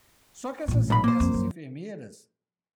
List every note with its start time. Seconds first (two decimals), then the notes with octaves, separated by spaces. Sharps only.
0.68 A1 A#2
0.90 B1 B5
1.04 A#3 C5
1.20 F2
1.34 F#2